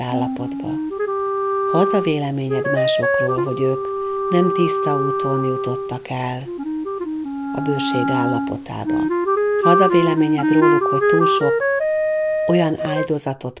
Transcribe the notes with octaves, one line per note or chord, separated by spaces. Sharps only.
C4
C#4
D#4
G4
G#4
G4
G#4
C#5
D#5
C#5
G4
F4
G4
F4
C#4
D#4
G4
F4
D#4
C#4
D#4
F4
G4
G#4
G4
F4
D#4
C#4
D#4
F4
G4
G#4
G4
A#4
C#5
D#5
D#5
C#5
C5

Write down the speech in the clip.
állapotba. Ha az a véleményed másokról, hogy ők nem tiszta úton jutottak el a bőség állapotába, ha az a véleményed róluk, hogy túl sok olyan áldozatot